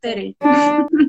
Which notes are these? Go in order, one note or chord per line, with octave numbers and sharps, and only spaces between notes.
D4